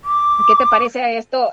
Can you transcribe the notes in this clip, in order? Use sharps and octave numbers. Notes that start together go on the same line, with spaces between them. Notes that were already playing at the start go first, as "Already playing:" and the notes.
D6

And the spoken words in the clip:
¿qué te parece a esto?